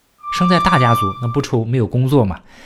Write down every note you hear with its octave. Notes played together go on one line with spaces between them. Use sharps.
D6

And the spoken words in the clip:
生在大家族，那不愁没有工作嘛。